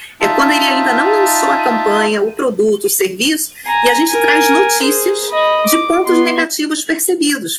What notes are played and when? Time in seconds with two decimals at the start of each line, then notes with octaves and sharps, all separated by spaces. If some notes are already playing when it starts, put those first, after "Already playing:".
0.21 D#4 F4 E5 A5
3.66 G#5 A#5
4.08 A#4 G#5
4.82 G#4 C5
5.30 D#5 B5
5.66 D6
6.06 B3 C6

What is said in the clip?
é quando ele ainda não lançou a campanha, o produto, o serviço, e a gente traz notícias de pontos negativos percebidos.